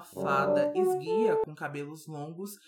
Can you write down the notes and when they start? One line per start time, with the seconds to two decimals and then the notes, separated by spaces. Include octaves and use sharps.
0.14 F#2 C#3 G3
0.44 D4
0.75 F#4
1.07 A4